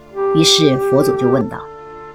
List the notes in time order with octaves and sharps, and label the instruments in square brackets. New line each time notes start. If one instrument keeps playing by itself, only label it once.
[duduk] G4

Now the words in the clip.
于是佛祖就问道